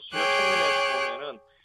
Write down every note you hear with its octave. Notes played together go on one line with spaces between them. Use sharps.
G#4 C#5 G5 D6 F#6